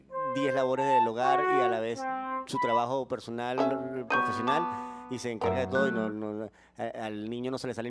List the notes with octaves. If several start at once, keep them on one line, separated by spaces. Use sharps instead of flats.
C5
A5
F#4
C4
B5
A3 C#4 E5
F#3 G3 B3 D#4 C#6 G6 D#7
A5 D6
F#2 B3 A#4 E5
F#3 A3 F#6